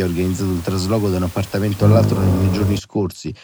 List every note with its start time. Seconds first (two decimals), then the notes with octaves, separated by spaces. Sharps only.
1.78 G#1
2.15 G1 F#2